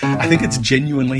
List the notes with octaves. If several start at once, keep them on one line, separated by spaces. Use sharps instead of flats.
C#3
G#2
E3
A2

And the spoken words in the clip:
I think it's genuinely